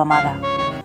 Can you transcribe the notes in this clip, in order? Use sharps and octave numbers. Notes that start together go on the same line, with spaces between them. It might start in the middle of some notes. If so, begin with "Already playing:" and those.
C#2 C#3 F3 F5
C#5
C3 D#3 C#5